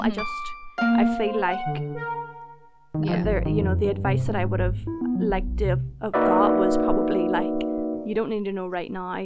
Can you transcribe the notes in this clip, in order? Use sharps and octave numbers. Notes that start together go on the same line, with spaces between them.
D6
A#3 F5
C5
F#5
D3
A#4
D#3
F3
G#1
D#3
F2
G2
C3
G#2
G1
E4
B3
F#3
D1
A#1
C3
A#3 D#4 F#4 B4 D5 E5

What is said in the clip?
I Mhm. just I feel like yeah. there you know the advice that I would have liked to have, have got was probably like you don't need to know right now.